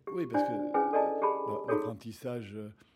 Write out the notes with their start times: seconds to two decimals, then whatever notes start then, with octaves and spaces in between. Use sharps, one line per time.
0.07 G4
0.34 D4 E4 C5 D5 G#5
0.74 C#4 E4 G#4 B4 C5 G#5
0.93 A4 D5 D#5 G#5 A5
1.22 G4 G#4 A5 B5
1.68 D#4 F4 F#4 G#4 A4 C#5